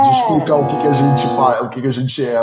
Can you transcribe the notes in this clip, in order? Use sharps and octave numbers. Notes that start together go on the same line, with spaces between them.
D3 E3
A#2 A#3 B3 C#4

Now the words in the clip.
de, de explicar o que, que a gente faz, o que, que a gente é,